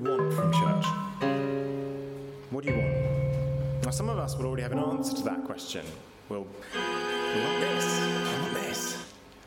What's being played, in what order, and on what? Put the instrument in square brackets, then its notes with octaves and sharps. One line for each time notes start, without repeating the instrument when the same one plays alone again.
[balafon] G4
D#3
E3
B5
G3
C6
[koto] C#3 G3 D#5
[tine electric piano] A#1 D#2 A#2 C#3 C5 C#7
C4 C#4 A4
[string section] F3 B3 G6 [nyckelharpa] G#4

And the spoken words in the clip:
want from church? What do you want? Now, some of us will already have an answer to that question. Well, we want this. I want this.